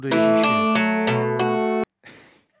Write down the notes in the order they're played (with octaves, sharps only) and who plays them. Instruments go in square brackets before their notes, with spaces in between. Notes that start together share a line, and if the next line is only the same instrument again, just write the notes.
[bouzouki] E3 [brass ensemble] A3
[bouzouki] D4
F#3
B2
[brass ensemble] A3 [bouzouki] F#4